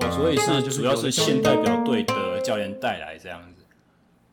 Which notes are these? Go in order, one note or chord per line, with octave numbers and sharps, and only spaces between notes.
F2
G#4
A3
D#4
A#3
C4